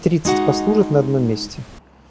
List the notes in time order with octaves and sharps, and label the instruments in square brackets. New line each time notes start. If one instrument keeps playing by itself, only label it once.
[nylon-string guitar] G#3 D#4 F#4 F#5